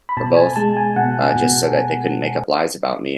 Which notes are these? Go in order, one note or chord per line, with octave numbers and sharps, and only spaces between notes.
B5
B2 A5
G#5
G#3 A5
G#5
B2 F#5
B2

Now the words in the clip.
or both, uh, just so that they couldn't make up lies about me.